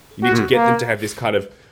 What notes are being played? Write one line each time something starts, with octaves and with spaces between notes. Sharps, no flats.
F#4
A#3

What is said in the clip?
You need to get them to have this kind of